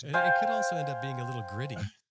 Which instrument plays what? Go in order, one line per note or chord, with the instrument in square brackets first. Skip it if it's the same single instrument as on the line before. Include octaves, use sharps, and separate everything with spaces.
[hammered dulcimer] C5 F5 G5 G#5